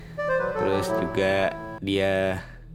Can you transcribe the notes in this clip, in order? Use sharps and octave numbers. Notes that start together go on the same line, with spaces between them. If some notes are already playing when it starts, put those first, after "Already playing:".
D5
C5
F#3 B4
F#3 A4
F#3 G4
A2 E4
A2
A2
A2
A2